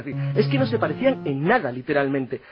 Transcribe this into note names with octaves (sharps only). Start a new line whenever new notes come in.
C#3
C#3
A2
F3
F3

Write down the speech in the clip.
Es, decir, es que no se parecían en nada, literalmente.